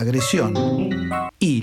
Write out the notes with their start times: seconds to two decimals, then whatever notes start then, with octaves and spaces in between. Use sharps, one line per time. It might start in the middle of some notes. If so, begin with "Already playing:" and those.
0.18 C#5 D5 E6 C7
0.36 F3
0.55 B2 D#3 C4 G4
0.78 F#3 G3
0.91 F2 F#6 A#6 B6
1.11 D#5 F#5 C6 C#6 E6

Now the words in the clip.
agresión y